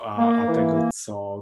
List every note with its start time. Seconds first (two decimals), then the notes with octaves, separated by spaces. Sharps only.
0.18 A#3
0.47 E3
0.74 A#3